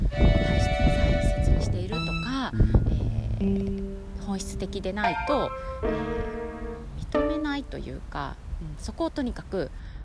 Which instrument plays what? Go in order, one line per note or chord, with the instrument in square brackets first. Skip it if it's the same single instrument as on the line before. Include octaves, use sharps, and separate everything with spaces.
[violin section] D5 E5 F#5
[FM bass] G#2
[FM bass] E3 [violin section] E6
[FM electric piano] A2
G3
[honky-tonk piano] F5 A5 A#5 G6 D7 D#7
C5 C6 E6
A3 A#3 D#4
[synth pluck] D4 A4 D5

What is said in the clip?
を大切にしているとか、えー本質的でないと、えー認めないというか、うんそこをとにかく